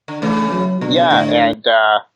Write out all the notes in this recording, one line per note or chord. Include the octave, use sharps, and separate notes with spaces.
D3
C#3 E3 A3
F#3
B2 D3
C#3
A2 D3